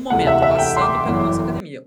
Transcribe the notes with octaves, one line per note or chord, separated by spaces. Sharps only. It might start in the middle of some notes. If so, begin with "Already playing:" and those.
E1 D2 C3 E3 F#5
E5
E5
G5
C6
D6
G1 F#2 E3